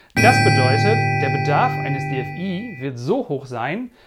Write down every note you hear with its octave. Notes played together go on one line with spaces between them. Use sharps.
G1 A2 A#3 C4 G5 B6 D7 D#7